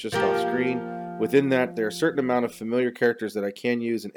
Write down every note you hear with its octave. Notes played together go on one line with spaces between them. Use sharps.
F3 A#3 G4